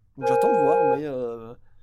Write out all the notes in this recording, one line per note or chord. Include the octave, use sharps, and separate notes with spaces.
A#4 C5 G#5